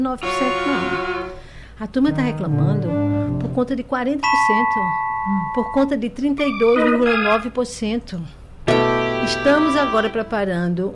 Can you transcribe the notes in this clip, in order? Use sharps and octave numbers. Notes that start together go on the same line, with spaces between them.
F#3 F4 C#5
D#3
A#2 D3
G#2 D4
F1 C3
A5 B5 C#6 B6 E7
D6
D#4 B4 D#5
F5 G#5 D#6
B2 A3 E4 G4 G5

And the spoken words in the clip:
9%, não. A turma está reclamando por conta de 40%, hum. por conta de 32,9%. Estamos agora preparando